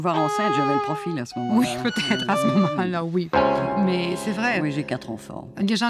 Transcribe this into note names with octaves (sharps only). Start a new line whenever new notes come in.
G#4
F#5
F#6
D5
C#2 C3 C#4 C5 G#5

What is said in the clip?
voir enceinte, j'avais le profil à ce moment-là. Oui, peut-être à ce moment-là, oui. Mais c'est vrai. Oui, j'ai quatre enfants. Les gens